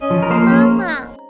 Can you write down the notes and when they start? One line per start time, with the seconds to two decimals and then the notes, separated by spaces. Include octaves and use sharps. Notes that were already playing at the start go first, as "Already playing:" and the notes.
Already playing: C#4 D#5
0.10 F3
0.23 A#4
0.30 A#3 C5
0.50 C#4